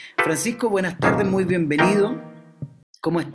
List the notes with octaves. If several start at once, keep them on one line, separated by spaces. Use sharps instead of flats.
F4 G4 A4 B4
B1 F2 G#2 C#3 F3 A#3
D#3 E3 A#3 A#4 G5 A#5